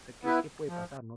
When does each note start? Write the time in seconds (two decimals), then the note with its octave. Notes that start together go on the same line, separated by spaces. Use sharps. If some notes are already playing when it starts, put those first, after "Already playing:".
0.23 B3 E4 B4
0.69 F3